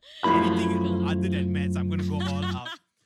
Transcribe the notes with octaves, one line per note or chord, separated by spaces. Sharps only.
F#2 F3 A3 E4 B5